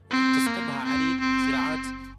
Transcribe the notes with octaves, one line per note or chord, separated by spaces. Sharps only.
C4
A#3
C4
C4